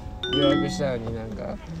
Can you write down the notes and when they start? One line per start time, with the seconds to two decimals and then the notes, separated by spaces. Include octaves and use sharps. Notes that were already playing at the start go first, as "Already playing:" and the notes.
0.23 F#4
0.33 D4
0.42 E4
0.52 F#3